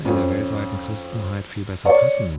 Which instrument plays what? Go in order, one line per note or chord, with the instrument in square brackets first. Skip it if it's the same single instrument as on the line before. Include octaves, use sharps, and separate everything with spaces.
[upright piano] F2 C#4
C#5 D5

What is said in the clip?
in der weltweiten Christenheit viel besser passen,